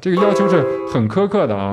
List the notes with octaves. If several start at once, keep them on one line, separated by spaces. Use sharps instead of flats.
E4 G4 G#4 B4 C5 C#6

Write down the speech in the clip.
这个要求是很苛刻的啊！